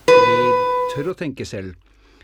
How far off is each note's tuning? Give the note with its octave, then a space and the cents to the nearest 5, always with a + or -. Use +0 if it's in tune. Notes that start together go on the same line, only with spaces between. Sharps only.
B4 +15